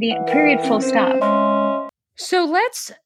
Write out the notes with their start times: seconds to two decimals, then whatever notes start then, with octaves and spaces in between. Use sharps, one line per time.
0.11 E3 F#5
0.28 A#4 B4 G5
0.64 C4 C#4
0.82 C5
1.21 G#3 C#4 D#5 E5 C6